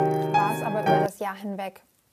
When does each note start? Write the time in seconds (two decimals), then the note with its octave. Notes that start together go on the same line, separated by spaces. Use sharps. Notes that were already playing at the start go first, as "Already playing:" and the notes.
Already playing: C3 D#3 F#3 G5
0.34 G#5
0.86 C3 D#3 F#3 G5